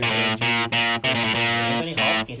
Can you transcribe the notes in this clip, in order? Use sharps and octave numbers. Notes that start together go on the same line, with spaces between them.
A#2
A2
A#2
A#2
C3
A#2
A2
A#2
A2